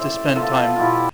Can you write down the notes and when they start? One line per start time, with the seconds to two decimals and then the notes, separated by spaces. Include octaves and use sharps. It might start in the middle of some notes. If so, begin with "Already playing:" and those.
Already playing: A2 G4 C5 D5 E5
0.36 F3 B3 F4 A4
0.76 B2 E4 F4 G4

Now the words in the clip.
to spend time